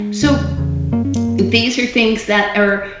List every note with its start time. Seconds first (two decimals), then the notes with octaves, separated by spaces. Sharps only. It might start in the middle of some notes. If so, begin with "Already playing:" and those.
Already playing: G#3
0.22 E2 C#3
0.57 E2 C#3
0.92 G2 A#3
1.05 C#4
1.15 A#3
1.28 G2